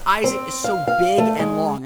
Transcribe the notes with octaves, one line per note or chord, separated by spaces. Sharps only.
C4
F5
F5
A3
G#3